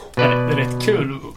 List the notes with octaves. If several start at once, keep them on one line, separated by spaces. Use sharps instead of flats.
B2 B4 D5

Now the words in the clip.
Eller rätt kul